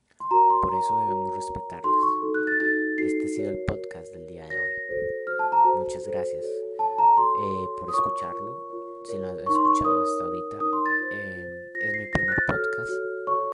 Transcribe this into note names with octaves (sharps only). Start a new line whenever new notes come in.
C6
F#4 A#4 C#5 A#5
C6
F#4 A#4 C#5 A#5
A#5
F#4 A#4 C#5
F#4 A#4 C#5
D#4 F#4 A4 C6
C#6
D#4 F#4 A4
F#6
A6
D#4 F#4 A4 A6
D#4 F#4 A4 C7
F#4 A#4 C#5
F#4 A#4 C#5
F#4 A#4 C#5
F#4 A#4 C#5 A#6
F#4 A4 C5
F#4 A4 C5 F6
A5
A#5
F#4 A4 C5
F#4 A4 C5
F#4 A4 C#5
F#4 A4 C#5 A5
A#5
F#4 A4 C#5 C6
F#4 A4 C#5
D#6
F4 A#4 C#5 C#6
F4 A#4 C#5
F4 A#4 C#5
F4 A#4 C#5
D#4 A#4 C#5 C#6
C6
C#6
D#4 A#4 C#5 D#6
D#4 A#4 C#5
D#4 A#4 C#5 D#6
C6
A6
F4 C5
F4 C5
F4 C5 A#6
C7
F4 C5 A#6
F#6
A6
F#4 A4 C#5 F6
F#4 A4 C#5
F#4 A4 C#5 C#6